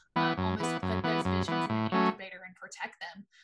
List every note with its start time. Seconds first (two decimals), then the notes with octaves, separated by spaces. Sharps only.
0.16 E3 B3
0.37 F#2
0.60 E3 B3
0.82 F#2
1.04 E3 B3
1.25 F#2
1.48 E3 B3
1.70 A2
1.92 F#3 A3 C#4